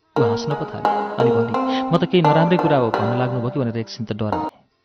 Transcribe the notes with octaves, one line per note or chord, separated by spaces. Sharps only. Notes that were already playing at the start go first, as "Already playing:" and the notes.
A#3
G#3
G#3
A#3
C4
D4
F3
G3
D#4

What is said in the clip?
ऊ हाँस्न पो थाली अनि भनी म त केही नराम्रै कुरा हो भन्न लाग्नुभयो कि? भनेर एकछिन त डराएँ।